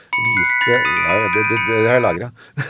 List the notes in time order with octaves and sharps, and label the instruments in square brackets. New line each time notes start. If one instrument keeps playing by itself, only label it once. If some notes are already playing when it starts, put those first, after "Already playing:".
[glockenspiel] B5 C#7
C#7
F#6 C7
B6
B5 A6
A6
D#6 D#7
D7
B5 D#7
D#7
G6 D7
D#7
B5 C#7